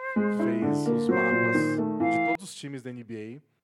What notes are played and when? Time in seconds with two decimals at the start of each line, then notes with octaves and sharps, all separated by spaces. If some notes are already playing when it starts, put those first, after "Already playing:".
Already playing: C5
0.16 G#3
0.39 E4
0.62 D3
0.86 A#3
1.09 F#3 C5
1.31 A#2
1.54 D#3
1.78 A3
2.00 E3 F5